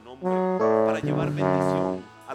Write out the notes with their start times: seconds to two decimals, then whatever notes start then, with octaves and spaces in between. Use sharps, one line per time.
0.23 F#3
0.60 A2 A4 C#5 D5
1.03 B1 D3
1.39 F#2